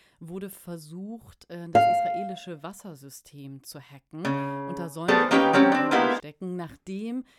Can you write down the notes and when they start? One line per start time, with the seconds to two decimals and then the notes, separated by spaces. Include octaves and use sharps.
1.75 F5
4.25 C#3
5.08 G3 A3 B3 G#4 A4 C5
5.31 A#3 C#4 D#4 G4 B4 G5
5.53 F#3 C4 C#4 G4
5.72 C4 D4
5.91 G#3 A#3 B3 D#4 E4 G4